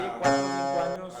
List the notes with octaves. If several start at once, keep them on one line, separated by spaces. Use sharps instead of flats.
C#3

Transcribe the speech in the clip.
cuatro o cinco años.